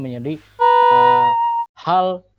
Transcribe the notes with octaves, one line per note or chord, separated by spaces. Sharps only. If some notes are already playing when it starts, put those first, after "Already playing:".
B4 A#5